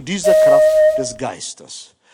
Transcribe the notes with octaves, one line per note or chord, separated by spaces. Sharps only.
D#5